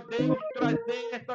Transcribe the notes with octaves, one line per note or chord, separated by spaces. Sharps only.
A#4
D#3 C4 D#4 C5
C5
D#5
C5
D#3 C4 D#4 A#4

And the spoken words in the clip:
Deus, trazer essa